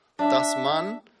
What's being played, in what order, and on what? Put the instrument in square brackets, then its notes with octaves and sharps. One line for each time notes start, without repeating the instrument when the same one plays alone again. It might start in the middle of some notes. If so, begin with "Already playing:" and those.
[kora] D4 [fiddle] E5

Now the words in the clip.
dass man